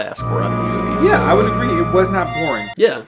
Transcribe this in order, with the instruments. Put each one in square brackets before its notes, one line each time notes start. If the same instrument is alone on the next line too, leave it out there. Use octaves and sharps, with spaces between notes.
[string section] A#1 F#3 G#3 [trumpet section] D#5 D6
[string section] F5 A#5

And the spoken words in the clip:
ask for out of a movie. yeah, So, I would uh, agree. It was not boring. Yeah,